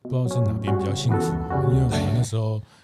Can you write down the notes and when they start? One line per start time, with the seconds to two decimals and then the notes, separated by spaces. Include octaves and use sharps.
0.05 B2
0.26 F#3
0.31 C#4
0.46 A2
0.67 G3 C#4 F#4
0.89 C#3
1.09 E3 B3 F#4 A4
1.31 C#2
1.50 C#3 G3 C#4 F#4
1.72 C#2
1.92 C#3 F#3 A3 D4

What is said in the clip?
不知道是哪边比较幸福哈，因为我们那时候。